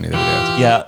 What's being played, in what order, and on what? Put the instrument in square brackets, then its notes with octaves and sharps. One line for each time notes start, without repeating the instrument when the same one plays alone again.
[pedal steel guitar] E3 F4 [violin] G4